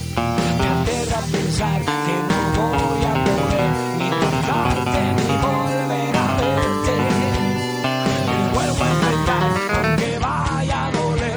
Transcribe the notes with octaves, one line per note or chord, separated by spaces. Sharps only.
A#2
C3
D3
D#3
C#3
C3
C#3
B2
C3
E3
C3
C3
C3
A#2
B2
B2
B2
C#3
B2
C3
C#3
D3
B2
C3
B2
B2
F3
E3
D#3
F3
F#3
G3
G#3
A3